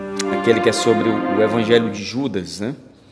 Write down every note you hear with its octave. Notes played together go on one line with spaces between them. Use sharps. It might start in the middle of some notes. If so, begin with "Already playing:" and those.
Already playing: G3 D4
F4
F3 C4 D#4 F4
F4